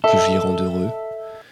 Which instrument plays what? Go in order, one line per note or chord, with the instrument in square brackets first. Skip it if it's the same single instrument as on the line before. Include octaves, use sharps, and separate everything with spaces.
[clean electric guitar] A4 [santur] E5